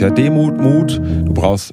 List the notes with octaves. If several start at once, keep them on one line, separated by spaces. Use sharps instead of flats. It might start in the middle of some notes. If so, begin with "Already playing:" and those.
Already playing: D#3 F#3 A#3 D#4
D#4
D#3
A#3
D#4
C3
E2
E2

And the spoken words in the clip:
ja. Demut, Mut, du brauchst